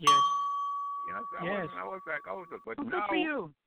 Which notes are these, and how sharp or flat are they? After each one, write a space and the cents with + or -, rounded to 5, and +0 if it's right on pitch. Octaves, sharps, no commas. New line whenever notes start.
C#6 +40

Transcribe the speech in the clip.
Yes. You know, so I, Yes. was, I was like, I was, but Well, good now for you.